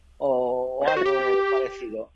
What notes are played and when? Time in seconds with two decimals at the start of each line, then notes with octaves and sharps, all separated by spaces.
0.88 C5
0.97 F#4
1.05 G4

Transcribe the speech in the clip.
o, algo parecido.